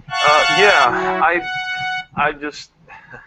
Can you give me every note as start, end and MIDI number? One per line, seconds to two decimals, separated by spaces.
0.10 0.84 77
0.10 0.84 78
0.10 0.84 81
0.10 0.84 85
0.10 0.84 90
0.84 1.20 54
0.84 1.20 64
0.84 1.20 66
1.35 2.00 78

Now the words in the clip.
uh, yeah i i just